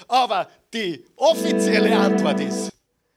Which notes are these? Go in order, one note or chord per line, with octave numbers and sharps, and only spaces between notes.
G3 A3 B3 E4